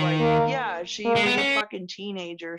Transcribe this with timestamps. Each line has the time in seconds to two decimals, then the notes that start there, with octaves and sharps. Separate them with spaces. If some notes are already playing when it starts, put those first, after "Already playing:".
Already playing: D#3
0.20 A#3
1.05 A#3
1.16 G#3
1.26 B3
1.38 C#4